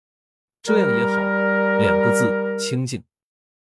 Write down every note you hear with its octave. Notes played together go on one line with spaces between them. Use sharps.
G3 A#4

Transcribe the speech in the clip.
这样也好，两个字清静。